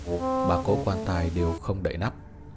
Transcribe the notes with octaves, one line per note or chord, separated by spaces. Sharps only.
F2
C4
C#3
A3
C#4
E4